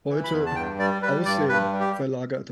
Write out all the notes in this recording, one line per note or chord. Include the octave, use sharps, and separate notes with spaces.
E3
B5
E2
A5
G2 G5
G3 D5
G3 B4
G2 D5
G2 B4
G3
G4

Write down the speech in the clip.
heute aussehen, verlagert